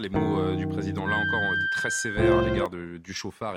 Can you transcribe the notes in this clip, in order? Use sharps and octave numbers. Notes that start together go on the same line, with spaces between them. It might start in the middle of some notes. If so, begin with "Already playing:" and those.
F#2 D#3
G6
C2 A2 F4 C5